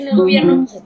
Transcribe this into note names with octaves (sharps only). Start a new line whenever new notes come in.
G#3
F#3 F#4
G#3
D#4
F3 F4
C4